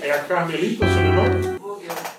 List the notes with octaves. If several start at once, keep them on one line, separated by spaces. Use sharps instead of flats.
F#2 E4 F#4 G4 G5